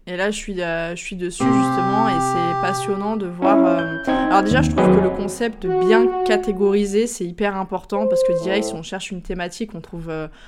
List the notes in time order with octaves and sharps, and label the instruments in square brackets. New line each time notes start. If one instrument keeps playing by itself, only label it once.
[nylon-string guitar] C3 C4 [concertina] G4
[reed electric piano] C#4 E4
G6
C4 D#4 G#6
D#2
F#3 C4 G#4 B4 D#5
[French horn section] F#4
F#4
C5
A2